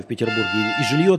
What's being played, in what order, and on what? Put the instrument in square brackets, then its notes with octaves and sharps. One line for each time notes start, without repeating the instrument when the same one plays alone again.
[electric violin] F5 A5